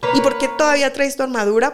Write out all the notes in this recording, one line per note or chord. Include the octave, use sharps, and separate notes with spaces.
A#3 B4 C#5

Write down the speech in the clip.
¿Y por qué todavía traes tu armadura?